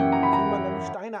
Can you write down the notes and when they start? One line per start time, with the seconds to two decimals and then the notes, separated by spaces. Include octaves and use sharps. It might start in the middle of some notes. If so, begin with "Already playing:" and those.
Already playing: F#2 E3 A#3 C#4 E4 F#5 G5
0.12 A#5
0.23 B5
0.33 A#5